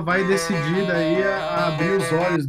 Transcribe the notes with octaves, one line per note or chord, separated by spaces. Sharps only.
C3
E3
E3
D#3
D#3
C3
D#3
D#3
E3
E3
D#3